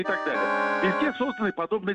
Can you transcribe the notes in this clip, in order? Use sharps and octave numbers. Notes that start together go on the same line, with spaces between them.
D#4 G4 D5
G#3 C#4 D4 C5 C#5 G5
F#5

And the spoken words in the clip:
и так далее. Везде созданы подобный